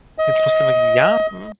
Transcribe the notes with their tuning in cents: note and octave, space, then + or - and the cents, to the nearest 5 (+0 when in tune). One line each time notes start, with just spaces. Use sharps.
D#5 +25